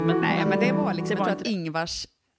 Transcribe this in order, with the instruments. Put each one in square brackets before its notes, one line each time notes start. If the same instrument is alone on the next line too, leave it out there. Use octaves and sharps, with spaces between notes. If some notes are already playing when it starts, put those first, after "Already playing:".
Already playing: [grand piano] E3 [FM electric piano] A4
[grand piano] F#4
G3
G3
E3
E3
F#4
D4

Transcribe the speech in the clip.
Men, Nej, men det var liksom, det var jag tror att Ingvars